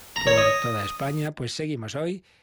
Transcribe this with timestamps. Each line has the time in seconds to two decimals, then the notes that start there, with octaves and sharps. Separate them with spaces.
0.16 A#5
0.27 C#5
0.37 D#5